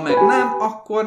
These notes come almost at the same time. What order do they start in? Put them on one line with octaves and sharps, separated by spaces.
B4 B5 G#5 G4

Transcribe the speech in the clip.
meg nem, akkor